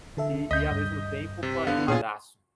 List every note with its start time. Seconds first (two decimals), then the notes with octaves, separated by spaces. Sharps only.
0.17 D3 A4 E5
0.51 D2 D#5 G6 B6
0.71 G2
1.43 C3
1.67 D3 B3 F5
1.88 A#2 F4 G#4 C#5 C7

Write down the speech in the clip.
e, e, ao mesmo tempo, pô, animadaço,